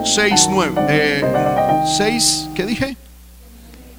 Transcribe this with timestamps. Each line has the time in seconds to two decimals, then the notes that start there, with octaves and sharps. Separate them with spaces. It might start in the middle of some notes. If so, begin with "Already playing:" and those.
Already playing: A#2 A3 C4 D#4 D#5 G5
0.31 F#2 D#3 F#3 F#5 A5
0.76 D3 G3 C4 D#4 D5 F#5
1.22 C3 G3 A#3 C5 D#5
1.34 D5 F#5
1.45 D5 F#5
1.56 D#5 G5
1.69 D#3 D#5 G5